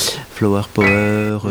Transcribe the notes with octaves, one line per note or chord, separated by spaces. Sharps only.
B6 C#7 D#7